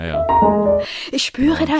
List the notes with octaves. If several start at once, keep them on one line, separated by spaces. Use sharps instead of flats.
E5
A#5
G#3
D5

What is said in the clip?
ja. ja. Ich spüre Genau.